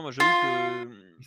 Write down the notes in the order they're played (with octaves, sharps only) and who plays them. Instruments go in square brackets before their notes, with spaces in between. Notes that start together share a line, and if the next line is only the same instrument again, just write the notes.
[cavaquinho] F4